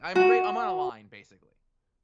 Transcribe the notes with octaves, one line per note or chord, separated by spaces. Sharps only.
F#4